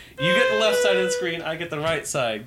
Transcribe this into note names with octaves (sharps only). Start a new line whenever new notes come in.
C5
B4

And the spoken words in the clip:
you get the left side of the screen, I get the right side.